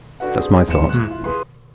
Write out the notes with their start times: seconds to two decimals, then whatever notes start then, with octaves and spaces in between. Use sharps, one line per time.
0.20 D4 F#4 A4 B4 F#5
0.35 C4 D4 G#4 C5
0.68 D#1 E2 G#2 C6 C#7 E7
0.90 F#6
1.07 E4 F4
1.24 G#4 B4 C6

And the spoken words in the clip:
that's my thoughts. Hmm.